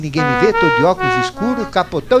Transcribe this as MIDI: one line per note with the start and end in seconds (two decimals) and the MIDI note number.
0.18 0.47 59
0.53 0.83 70
0.98 1.26 66
1.36 1.67 61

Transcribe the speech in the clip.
ninguém me vê, tô de óculos escuro, capotão